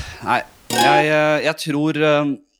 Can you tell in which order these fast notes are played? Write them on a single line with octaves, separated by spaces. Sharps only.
A#5 F#4 C5 G#5 F4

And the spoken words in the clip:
Nei. Jeg, eh, jeg tror eh,